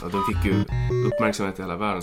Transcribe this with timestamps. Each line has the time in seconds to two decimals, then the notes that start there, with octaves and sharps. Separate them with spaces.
0.14 B5 D#6
0.33 A1 F2
0.51 G#2 G3 D#4
0.69 A1 B2
0.90 B2 F#4
1.12 D5